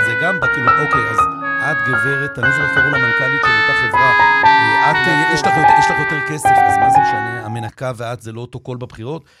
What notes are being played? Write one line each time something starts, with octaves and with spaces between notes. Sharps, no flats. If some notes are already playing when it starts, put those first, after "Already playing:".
Already playing: B4 F#6
A#4 F6
E6
D#6
D#6
C#5
F6
C5 F#6
F#6
F#6
A#4 F6
A4 D#6
G#4 B5
A#5
G4 A5
F#4
G4 G5
G5
G#5
A5
G4 G5
F#5
G5
G5
F#4 G#5